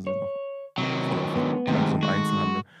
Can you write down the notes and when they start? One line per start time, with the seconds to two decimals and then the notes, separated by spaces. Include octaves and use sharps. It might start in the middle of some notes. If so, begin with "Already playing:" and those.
0.07 C#5
0.78 C3 D#3 F#3
1.36 G#3 B3 D4 C#5
1.67 G#2 C3 D#3 A3 C4
2.03 G#3 F#4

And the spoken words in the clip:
sind auch voll oft, also im Einzelhandel,